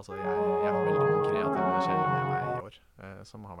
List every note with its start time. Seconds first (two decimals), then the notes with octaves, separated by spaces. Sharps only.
0.11 G#4
0.23 F#3
0.35 G#3
0.47 F#3
0.59 G#3
0.71 F#3
0.84 D#3
0.96 C#3
1.07 D#3
1.20 D#3
1.32 A3
1.43 C#4
1.56 F#3 F#4
1.72 F#3
1.88 D#3
2.05 C#3
2.16 C#3
2.41 B2